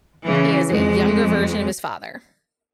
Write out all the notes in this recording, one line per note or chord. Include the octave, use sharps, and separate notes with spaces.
C#3 E3
F2 G#3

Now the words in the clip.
He is a younger version of his father.